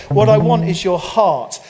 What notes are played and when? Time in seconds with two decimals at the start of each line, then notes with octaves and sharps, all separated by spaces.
0.11 C#3
0.20 B2
0.30 D3
0.40 E3